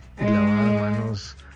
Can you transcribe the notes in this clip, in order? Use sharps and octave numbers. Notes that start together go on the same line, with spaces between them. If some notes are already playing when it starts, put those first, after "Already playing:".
G#3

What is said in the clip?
y lavado de manos